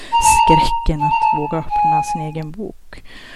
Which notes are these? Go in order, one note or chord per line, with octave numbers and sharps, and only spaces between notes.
A#5
A5
A#5
A5
A#5
A5
G#5